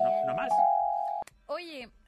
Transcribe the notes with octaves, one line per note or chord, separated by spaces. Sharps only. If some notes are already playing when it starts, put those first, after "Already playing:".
Already playing: E5 F#5
G#5
F5 G5